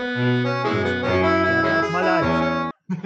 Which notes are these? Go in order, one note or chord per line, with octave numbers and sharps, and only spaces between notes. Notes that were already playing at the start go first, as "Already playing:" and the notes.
Already playing: B3
B2
C#4
E3 G#3
F#2
B3
F#2 C#4
E4
E4
G#3 C#4 E4
G#4
E4
E2 C#4
C#4